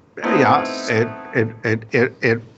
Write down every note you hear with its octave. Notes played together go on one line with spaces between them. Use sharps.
A3 B3 C4 D#4 E4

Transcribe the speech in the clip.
yeah, it it it it it